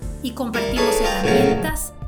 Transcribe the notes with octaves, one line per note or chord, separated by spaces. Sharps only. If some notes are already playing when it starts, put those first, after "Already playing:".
G3 E4 A#4
D#4 E4 G#4 A4 B4 C#5
F4 D#5 G5 A#5
A#1 A2 C#3 F3 F#3 A#5